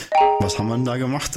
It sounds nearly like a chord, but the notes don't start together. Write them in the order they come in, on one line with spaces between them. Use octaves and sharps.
D#5 G5 A#5 G#4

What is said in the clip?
Was haben wir denn da gemacht?